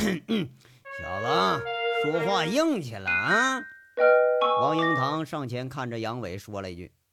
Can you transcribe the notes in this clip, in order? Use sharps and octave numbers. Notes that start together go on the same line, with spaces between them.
C#5
A#4
F5
A#3
F#6 C7 D#7
G6 A#6
B4 D#5 G5 F6
G#5 C#6 E6
D6 A#6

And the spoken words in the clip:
小子，说话硬气了啊！王英堂上前看着杨伟说了一句